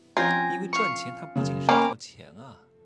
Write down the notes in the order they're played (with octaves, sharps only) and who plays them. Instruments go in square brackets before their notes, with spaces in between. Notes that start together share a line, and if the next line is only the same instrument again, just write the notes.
[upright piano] F3 C4 C#4 [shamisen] F4 [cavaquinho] G5 G#5 A#5
[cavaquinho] F5 C#6
[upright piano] F#2 C#3
[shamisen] A#3 C#4 [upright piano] C5 G5 [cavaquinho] A#5 B5 D6